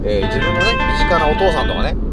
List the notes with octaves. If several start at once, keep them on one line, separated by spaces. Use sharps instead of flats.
A3
C5
C5
D4
D4
A3
A3
A3